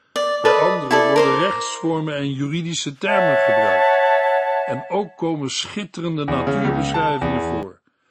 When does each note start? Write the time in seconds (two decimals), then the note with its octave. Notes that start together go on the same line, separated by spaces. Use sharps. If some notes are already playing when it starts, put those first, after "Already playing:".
0.16 D5
0.45 A4 B4 D5 D#5
0.91 E4 A4 D5
1.16 A#4 C5 D6
3.07 C#5 E5 F#5 A5
6.28 E2
6.47 C#3
6.64 C#2
6.94 A5
7.21 E2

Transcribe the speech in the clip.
bij andere worden rechtsvormen en juridische termen gebruikt. En ook komen schitterende natuurbeschrijvingen voor,